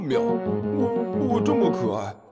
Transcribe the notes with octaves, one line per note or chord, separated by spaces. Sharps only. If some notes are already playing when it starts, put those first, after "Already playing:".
A#3
F#3
G#2
G#2
A#3
F#3
G#2
G#2
A#3
F#3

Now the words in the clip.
喵！我我这么可爱，